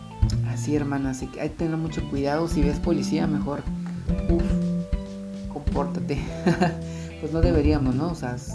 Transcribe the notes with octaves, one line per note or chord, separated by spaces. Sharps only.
A2
A#2
D3
F3
F3
F3
G3
F3
F3
G3
F3
G3
F3
G3
G3
F3
E3
C3
E2
E2
C3
D3